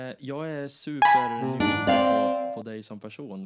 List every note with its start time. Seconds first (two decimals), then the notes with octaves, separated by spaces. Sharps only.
1.02 G#5 B5
1.40 C3
1.60 G#2 D4
1.87 C4 D5 F5